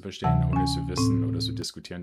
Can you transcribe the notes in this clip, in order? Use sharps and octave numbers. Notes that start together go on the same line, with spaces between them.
D2 C3 E3 F#5 A5 E6
C#4 G#5
A2 C4